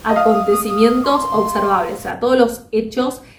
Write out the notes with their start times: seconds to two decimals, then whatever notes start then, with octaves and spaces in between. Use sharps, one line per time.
0.09 D#5
0.16 F5 D#6
0.34 D#6
0.52 D#6
0.69 D#6
1.01 D#6
1.04 C6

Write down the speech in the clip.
acontecimientos observables, o sea, todos los hechos